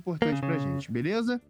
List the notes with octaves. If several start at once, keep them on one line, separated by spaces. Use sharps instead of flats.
A#3
C#3
C#3